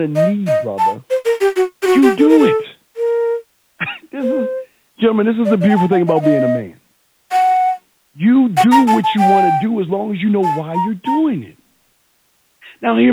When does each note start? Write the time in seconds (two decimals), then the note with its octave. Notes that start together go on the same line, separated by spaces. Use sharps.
0.16 D#5
0.47 D#5
0.79 A5
1.10 C5
1.25 A#4
1.41 G4
1.56 F#4
1.83 G4
1.87 F#4
2.02 G4
2.19 A4
2.29 A#4
2.39 A4
2.97 A#4
4.21 C5
5.45 D5
5.61 D5
5.69 G5
5.76 A5
5.92 F#5
6.07 D#5
6.15 F#5
6.22 D#5
7.32 F#5
8.57 F#5
8.72 A#5
8.88 A5
9.04 A5
9.19 G5
10.44 A5
10.75 A#5
11.06 A#5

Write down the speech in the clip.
a knee, brother, you do it. this is, gentlemen, this is the beautiful thing about being a man. You do what you want to do as long as you know why you're doing it. Now, hear